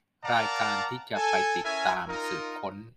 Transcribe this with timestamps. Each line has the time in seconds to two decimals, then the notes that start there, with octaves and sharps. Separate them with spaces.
0.24 A#4 D5 F5 F#5 A5 A#5
1.15 A4 G#5
1.64 C#4 E4 A#4 E5 G#5
2.08 D#4 F4 A#4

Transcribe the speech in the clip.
รายการที่จะไปติดตามสืบค้น